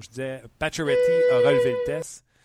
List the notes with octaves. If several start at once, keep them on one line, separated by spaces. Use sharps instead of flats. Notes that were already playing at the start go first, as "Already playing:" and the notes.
B4